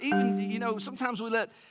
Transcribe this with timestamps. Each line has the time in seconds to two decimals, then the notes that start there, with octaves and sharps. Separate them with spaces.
0.12 G3 D4 G4